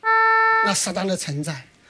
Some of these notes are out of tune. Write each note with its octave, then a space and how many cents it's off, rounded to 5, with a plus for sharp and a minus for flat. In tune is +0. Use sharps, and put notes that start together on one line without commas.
A4 +25